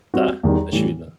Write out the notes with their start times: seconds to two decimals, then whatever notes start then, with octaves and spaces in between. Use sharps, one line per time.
0.14 G3 C4 F#4
0.43 E2 D#3 G3
0.72 A2 E3 G3